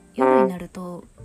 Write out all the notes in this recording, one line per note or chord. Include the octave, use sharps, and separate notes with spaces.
C3